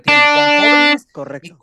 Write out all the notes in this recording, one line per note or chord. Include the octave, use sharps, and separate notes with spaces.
D4